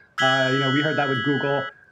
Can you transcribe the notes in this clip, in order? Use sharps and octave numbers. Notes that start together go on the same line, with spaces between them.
E6 F#6 G#6 B6 F#7 G7